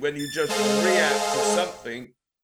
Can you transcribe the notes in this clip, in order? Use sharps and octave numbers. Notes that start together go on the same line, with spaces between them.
A6
G#3 G#4 A4 C5 D#5 F5